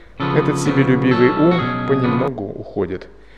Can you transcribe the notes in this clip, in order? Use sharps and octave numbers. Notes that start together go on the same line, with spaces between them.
C#3 F3 B3 A4
C#3 F3 B3
B2 F#3 C#4 A4
F#4
B2 F#3 C#4 G#4
C#3 F3 B3 D4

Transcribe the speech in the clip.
этот себелюбивый ум понемногу уходит.